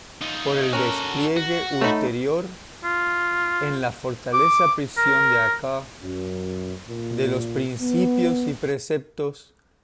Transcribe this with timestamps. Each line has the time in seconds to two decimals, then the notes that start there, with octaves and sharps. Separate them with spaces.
0.21 D#4 F4
0.73 C#4 F#4 A4 A#4
1.37 F#4
1.81 A3 D#4 C#5 B5
2.84 F4
4.33 D6
4.97 A#4
6.03 F#2
6.88 A#2
7.80 B3